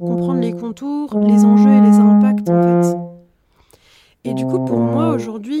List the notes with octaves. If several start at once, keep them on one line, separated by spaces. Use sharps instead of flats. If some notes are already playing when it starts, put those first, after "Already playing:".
Already playing: F3
G#3
F3
C3
A#2